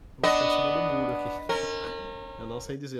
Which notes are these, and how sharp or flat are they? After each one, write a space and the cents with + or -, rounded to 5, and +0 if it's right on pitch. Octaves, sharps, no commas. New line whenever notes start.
B3 +0 D4 +0 D#5 +0
C#4 -40 A#4 -30